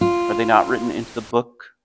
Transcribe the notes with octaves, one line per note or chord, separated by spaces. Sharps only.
F4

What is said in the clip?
are they not written into the book